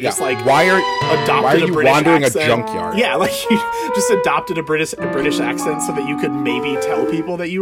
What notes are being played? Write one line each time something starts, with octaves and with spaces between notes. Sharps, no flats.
F#4 G#4
B3 G4 B5
D3 A#3
A3
C#5
A#4
B4
F3 G3 E4 D5
D4 F#4
B3 G#5 C#6 D6
A4 A#5 B5
C5 G5
D#4 E4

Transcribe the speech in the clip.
just like, why are adopted why are a you British wandering accent. a junkyard? Yeah, like you just adopted a British British accent so that you could maybe tell people that you